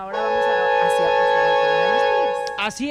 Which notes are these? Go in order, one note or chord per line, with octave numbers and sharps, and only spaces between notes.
A4 B4 C#5 G#5 A5